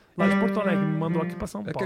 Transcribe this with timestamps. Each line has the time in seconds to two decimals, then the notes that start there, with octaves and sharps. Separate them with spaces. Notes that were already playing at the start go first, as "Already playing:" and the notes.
0.19 G3
0.64 G3
1.08 F3